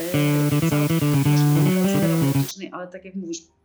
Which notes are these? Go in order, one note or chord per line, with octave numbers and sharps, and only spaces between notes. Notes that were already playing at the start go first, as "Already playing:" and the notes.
D3
D3
E3
D3
E3
D3
C#3
D3
E3
F#3
G3
D3
E3
C#3
C#3